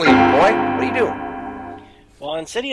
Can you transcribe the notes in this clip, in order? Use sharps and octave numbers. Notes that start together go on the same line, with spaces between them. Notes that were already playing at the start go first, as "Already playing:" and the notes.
G1 C#2 C4 G5 F6 C7